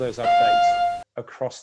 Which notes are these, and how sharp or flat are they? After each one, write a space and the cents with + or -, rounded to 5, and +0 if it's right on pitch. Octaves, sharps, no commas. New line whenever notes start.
F5 +5